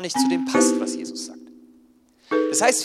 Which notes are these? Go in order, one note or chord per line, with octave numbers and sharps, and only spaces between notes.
C4 C#4 G#5
B3 D#4 E4 G4 B4 C5
D#4 G#4 A4 B4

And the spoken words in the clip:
nicht zu dem passt, was Jesus sagt. Das heißt,